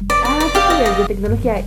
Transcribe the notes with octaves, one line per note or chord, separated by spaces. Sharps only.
D5
D5
D5
G4 F5
D#5
D#5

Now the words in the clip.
ah, ¿qué estudias? Biotecnología.